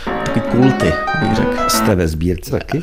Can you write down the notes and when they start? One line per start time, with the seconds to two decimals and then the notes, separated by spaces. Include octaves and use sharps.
0.07 A1
0.28 C#4
0.47 G#2
0.62 F#4
0.80 D#5
1.07 G5
1.22 A2
1.37 B3
1.58 E5
1.74 A2